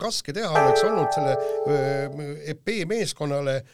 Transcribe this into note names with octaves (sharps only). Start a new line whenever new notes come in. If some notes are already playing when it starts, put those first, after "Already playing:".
G#4 A4 D5 E5 G5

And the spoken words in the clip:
raske teha, oleks olnud selle EP meeskonnale